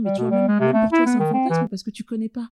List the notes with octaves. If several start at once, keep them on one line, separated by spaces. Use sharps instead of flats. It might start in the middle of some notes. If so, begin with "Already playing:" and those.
G3
B2
G3
G#3
C3
A3
E4
B3
D#3
C4
E3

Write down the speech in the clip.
mais toi-même, même pour toi, c'est un fantasme parce que tu connais pas.